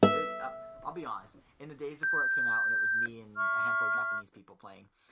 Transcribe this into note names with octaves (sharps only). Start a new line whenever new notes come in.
E5
G6
E5 C#6 F6